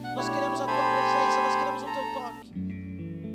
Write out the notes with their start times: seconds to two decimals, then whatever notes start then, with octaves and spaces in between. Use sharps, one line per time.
0.04 F#5
0.17 E4 G4 C#5
0.67 G4 A4 C5 G#5 B5
1.86 A4 A#5